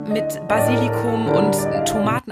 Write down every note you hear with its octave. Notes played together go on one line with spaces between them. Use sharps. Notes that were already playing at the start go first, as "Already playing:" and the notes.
Already playing: D3 A3 D4
D#5
A2 A3 D4 D#5
D5
A#4
A4
A#4
A4
D3 G3 D4 A#4
D5
D#5
F5
F5
D5
C3